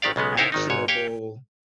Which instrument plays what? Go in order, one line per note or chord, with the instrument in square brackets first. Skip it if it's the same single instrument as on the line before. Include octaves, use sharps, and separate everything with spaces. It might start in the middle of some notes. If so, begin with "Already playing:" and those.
[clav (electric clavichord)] G#1 D#3 G4 D5 F5
B1 C#3 G#3 B3
D#4 E4 A#4 C5 C#5 F5
G#1 D#3 D#4
G#1 G#2 C#5
G4 C#5 F5 G5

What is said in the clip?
actionable